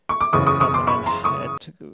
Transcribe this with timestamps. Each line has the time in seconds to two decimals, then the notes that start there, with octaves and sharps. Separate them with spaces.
0.09 C#6
0.21 D6
0.33 F#1 E2 C#3 C#6 D#6
0.46 C#6 D#6
0.60 C#6 D#6
0.74 C6 D6
0.87 B5 C#6
1.06 A#5 C6
1.24 C#6 D#6